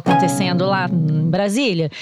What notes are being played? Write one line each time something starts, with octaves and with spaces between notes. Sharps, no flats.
B1 C#3 C#4 G#5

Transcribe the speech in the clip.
acontecendo lá em Brasília,